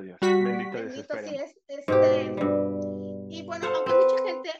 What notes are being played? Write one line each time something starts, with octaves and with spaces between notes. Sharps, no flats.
G3 F#4 B6
G#2 B2 G4
G2 G3
A4 C5 F5 F#5
C4 B4